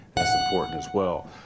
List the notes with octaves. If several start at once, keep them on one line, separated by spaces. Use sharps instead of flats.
F#5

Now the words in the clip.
That's important as well.